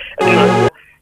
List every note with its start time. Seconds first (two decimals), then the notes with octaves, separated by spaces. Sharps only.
0.21 A#2 F#3 G#4